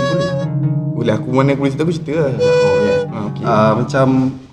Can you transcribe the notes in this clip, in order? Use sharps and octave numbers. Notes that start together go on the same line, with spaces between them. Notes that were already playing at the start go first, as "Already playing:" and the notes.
Already playing: F3 C#5
D3
C#3
D#3
D3
D#3
D3 B4
D3
G#3
G3
F#3
C#3
D3
D3
C#3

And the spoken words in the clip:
Boleh. Boleh aku mana aku boleh cerita aku cerita lah. Sekejap. Oh, ya. Yeah. Ha, okey. Uh, macam